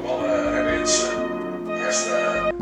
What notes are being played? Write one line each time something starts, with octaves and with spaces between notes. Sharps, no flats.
D3 F#3 A#3 D#5
F3 A3 C4 D#5